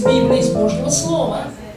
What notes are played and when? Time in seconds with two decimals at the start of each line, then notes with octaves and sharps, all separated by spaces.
0.01 B4
0.05 E2 A#4 C5
0.22 C#3
0.30 A#4 C5
0.38 E3
0.55 E2 D5 E5
0.71 E2
0.88 C#3
1.04 E3